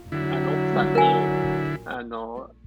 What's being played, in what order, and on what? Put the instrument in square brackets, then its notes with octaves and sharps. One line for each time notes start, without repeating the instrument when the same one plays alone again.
[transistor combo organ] D3 E4 [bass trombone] F#3
[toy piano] A#4 G#5